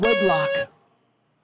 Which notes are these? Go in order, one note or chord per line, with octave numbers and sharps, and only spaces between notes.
C#5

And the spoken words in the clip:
wedlock,